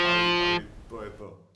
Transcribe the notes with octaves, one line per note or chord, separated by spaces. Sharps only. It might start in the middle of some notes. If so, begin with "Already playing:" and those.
Already playing: F3